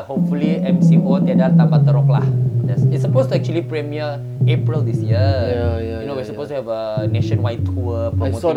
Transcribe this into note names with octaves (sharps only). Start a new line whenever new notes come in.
F3
F#3
F3
E3
F#3
F3
F#3
F3
E3
D#3
C#3
C3
B2
A#2
B2
B2
C3
B2
B2
B2
A#2
A#2
A2
G2
F2
F2
F2
A2
G#2
A2
G#2
F#2
F#2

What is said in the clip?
Hopefully MCO tiada tambah teruk lah. That's, it's supposed to actually premiere April this year. Yeah, yeah, You know, yeah, we're supposed to have a nationwide tour I promoting saw